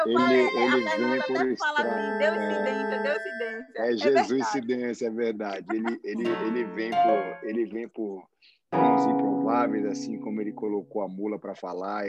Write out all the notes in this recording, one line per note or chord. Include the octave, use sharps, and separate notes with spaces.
C5
G#3 A4 E5 G6 A6
F#3 A3 D#4
F3 F5
C#5
C#3 E3 B3 A#4